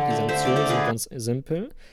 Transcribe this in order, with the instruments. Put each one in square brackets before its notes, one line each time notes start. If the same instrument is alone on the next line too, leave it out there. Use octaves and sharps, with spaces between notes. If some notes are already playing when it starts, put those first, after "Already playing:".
Already playing: [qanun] D3
A3
D3 C5 E5
A3 D5
A4 C5
D3 G#4 B4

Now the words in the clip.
Die Sanktionen sind ganz simpel.